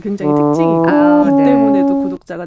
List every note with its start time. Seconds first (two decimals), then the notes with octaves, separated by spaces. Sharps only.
0.22 D3
0.56 E3
0.90 D4
1.25 C#4